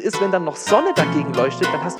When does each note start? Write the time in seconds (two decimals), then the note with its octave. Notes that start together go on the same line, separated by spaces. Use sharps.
0.13 F#4 A4 B4
0.67 F4 D#5 G5 A#5
0.96 B2 E3 F3 A3 C#4
1.34 F4 D5
1.63 A3 C4 F4 F#4 A#4 B4